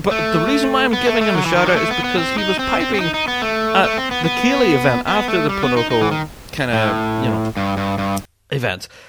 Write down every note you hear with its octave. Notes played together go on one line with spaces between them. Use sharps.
A3
B3
A3
A3
F#3
E3
D#3
G3
A3
B3
B3
C4
D#4
C4
C4
C4
D#4
D#4
B3
A3
A3
C4
B3
B3
B3
A3
G3
B3
D#4
D#4
E3
D#3
A2
G2
G2
G2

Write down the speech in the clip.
But the reason why I'm giving him a shout out is because he was piping at the ceilidh event after the Ponoco kind of, you know, event.